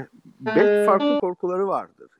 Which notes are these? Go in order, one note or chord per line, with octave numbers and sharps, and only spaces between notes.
A3
G#3
D4